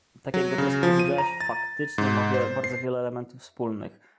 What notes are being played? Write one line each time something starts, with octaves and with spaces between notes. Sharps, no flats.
F#3
C#3
F3
D#7
A#5
A6
G#2
C5
C7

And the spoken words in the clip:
tak jak go teraz opowiedziałeś, faktycznie ma bardzo wiele elementów wspólnych.